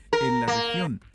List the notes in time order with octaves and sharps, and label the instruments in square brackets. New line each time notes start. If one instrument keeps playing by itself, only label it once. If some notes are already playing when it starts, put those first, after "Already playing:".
[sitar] A#4
A#3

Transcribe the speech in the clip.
en la región.